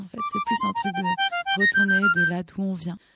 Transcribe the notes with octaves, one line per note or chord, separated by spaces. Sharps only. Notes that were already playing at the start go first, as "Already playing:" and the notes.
D6
D6
A#5
C6
A#5
G5
G5
A#5
G5
F5
G5
A#6
G6
G6
F6
G6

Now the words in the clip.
En fait, c'est plus un truc de retourner de là d'où on vient.